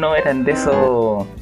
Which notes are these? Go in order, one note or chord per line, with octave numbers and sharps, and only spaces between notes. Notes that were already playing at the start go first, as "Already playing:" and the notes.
C5
E3 C4 D#4
G#1 G#3 B3 G#4 A5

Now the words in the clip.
no, eran de esos,